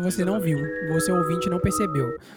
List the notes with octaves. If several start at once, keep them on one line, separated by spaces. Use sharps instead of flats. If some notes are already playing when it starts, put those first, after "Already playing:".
Already playing: F#6
E4 B4
D#4 G#4 B4 A#6
G#6
A#6
D#4 G#4 B4 G#6
E6
D#6
F#4 B4 E6
D#4 G#4 C#5 E6
D#6
E6
E4 A#4 C#5 A#6